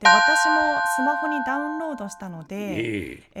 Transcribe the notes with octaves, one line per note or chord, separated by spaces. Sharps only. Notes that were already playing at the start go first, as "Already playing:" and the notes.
F5 A5 C6 F#6 G6